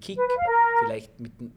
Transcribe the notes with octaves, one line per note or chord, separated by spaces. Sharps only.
B4
B4
F5
A#4